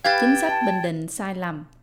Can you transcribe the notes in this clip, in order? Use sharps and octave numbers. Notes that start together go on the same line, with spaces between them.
G4 B4 F5 G5 G#6 A6 E7
A5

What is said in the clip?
Chính sách bình định sai lầm.